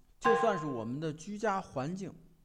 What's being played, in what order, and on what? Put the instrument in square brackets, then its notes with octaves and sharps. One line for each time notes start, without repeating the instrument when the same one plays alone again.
[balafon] A#4 G5 C6